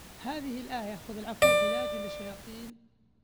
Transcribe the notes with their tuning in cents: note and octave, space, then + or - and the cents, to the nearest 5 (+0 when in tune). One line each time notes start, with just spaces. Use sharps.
D5 +20